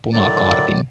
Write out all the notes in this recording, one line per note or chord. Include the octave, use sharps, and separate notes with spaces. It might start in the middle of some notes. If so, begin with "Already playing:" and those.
A2 D3 D#3 F#3 D5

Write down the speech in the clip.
punakaartin